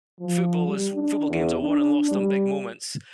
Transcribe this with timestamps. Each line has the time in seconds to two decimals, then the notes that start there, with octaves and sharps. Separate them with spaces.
0.20 F3
0.67 G3
0.96 D4
1.28 E2
1.63 D4
2.11 G3